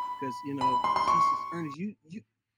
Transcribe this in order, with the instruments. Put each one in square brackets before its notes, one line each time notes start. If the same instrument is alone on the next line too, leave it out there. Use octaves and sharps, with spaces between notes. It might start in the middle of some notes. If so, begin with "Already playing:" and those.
Already playing: [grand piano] B5
B5
C6
C6
C#6